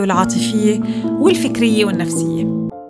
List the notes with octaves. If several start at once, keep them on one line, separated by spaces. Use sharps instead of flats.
A#2
A#2
A3
A3
E4
A#2
A#2
A#2
E3
E3
A2